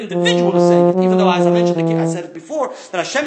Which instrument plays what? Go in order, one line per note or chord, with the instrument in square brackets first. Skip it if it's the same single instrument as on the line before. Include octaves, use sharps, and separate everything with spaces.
[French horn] F3
F3
F#3
F3
E3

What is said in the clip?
individual is saying it, even though as I mentioned, I said it before that Hashem